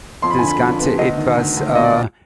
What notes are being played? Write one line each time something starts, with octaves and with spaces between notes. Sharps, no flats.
F2 C6
B5
G#5
D3
B5
F2
B3
D2 D#5
D#3
D2
D2
B2 D#5
D5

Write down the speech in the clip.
das Ganze etwas äh,